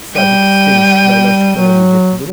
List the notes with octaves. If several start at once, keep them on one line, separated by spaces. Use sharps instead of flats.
G3 G5 D#7
F#3